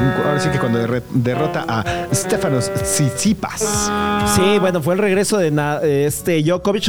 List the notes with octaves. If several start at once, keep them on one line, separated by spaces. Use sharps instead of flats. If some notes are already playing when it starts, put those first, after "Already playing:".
Already playing: F#3
F3
E3
F3
G3
F#3
G3
A3
G#3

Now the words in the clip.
Ahora sí que cuando derrota a Stefanos Tsitsipas. Sí, bueno, fue el regreso de este Djokovic.